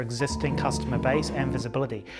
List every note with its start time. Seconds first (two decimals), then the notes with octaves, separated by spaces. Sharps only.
0.20 B5
0.29 D2 A#5
0.41 B5
0.51 D3 F3 A#5
0.62 A#5
0.72 D2 A#5
0.92 C3 D#3 B5
1.06 B5
1.13 C#2 C6
1.34 C#3 F3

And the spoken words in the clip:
existing customer base and visibility.